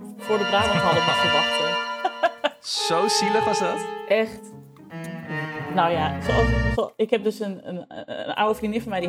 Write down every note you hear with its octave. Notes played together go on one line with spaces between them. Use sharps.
A#3 D5 B5 F6
G#4 A4
E3
D#3
D3
F2 C#3
B1 A2 A3 A#4 D5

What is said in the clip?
voor de Brabanthallen moesten wachten. Zo zielig was dat? Echt. Nou ja, zoals, zo, ik heb dus een, een, een oude vriendin van mij die